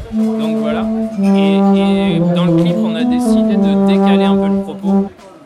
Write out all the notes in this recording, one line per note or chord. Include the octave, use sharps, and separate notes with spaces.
A3
G3
E3
F3
F3
E3
F3
A3
B3
A3
G3
G3